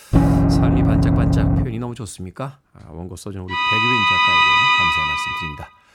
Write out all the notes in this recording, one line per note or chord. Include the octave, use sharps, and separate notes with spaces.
F#1 B1 E3 C#4
B5 D#6